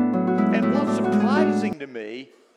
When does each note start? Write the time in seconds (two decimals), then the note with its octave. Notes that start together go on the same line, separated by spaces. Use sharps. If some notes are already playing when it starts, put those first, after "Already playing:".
Already playing: A2 B3 D4 E4
0.13 F#3
0.27 F#4
0.38 G#3 E4
0.51 F#4
0.62 A2 E4
0.75 D4
0.87 A2 D4
1.04 F#4
1.12 G#3
1.20 G#4
1.36 D4 F#4